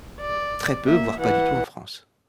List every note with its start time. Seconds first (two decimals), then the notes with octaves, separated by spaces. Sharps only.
0.21 D5
0.85 A#3 E5
1.19 E3 F#5